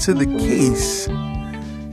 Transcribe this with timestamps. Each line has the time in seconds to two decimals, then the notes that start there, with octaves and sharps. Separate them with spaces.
0.10 C#4
0.34 A3
0.58 G4